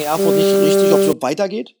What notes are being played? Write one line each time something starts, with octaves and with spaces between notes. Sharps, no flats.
G3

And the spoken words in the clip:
Erfurt nicht richtig, ob es überhaupt weitergeht.